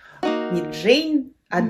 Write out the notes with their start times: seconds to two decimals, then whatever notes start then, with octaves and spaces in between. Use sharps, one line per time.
0.23 A#3 D#4 F#4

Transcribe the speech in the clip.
Не Джейн, а mm-hmm.